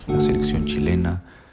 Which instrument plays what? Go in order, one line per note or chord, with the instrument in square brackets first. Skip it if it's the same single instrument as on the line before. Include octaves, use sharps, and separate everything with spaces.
[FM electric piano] G1 D3 A3 F#4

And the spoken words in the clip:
la selección chilena,